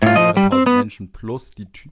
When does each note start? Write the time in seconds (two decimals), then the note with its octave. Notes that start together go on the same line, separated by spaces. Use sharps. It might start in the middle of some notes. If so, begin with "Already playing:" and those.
0.02 A2 F4
0.16 F3 D#5
0.37 G3
0.52 C4
0.66 B3